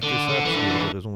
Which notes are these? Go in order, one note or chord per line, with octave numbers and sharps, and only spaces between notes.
D3
D3
E3
D3
E3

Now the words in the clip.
que ça, parce qu'il y avait des raisons